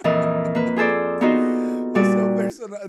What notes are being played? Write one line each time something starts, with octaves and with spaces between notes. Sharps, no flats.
F2 A#2 E3 A4 A#4 D#5
A#3 B4
F4 G#4 A4 C5 D5
B3 D#4 F4 F#4 C5 D#5
A#2 G3 F#4 D5